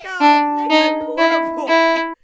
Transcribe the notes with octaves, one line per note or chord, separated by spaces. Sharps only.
D4
D#4
E4
E4